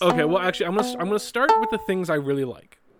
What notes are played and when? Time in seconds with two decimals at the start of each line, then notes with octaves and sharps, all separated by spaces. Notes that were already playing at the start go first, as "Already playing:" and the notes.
0.10 B3
0.79 B3
1.49 A4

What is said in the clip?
Okay. Well, actually, I'm gonna I'm gonna start with the things I really like